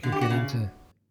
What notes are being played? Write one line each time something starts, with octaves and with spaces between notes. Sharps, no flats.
D3
G4
F#4
C#3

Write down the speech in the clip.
could get into,